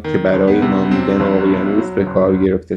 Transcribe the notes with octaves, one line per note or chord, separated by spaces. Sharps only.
D#3
F#1
B3
C3
F#3 C4
F1
B2
F#3
F#1